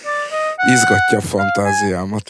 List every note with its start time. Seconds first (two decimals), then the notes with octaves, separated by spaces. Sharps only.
0.06 D5
0.32 D#5
0.59 F#5
1.39 F5
1.65 G#5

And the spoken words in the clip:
izgatja a fantáziámat.